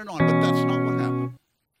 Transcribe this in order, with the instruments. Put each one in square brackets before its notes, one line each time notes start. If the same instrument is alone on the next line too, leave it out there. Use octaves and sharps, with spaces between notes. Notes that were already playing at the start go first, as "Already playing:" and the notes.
[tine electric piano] B2 [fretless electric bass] E3 [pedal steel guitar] C#4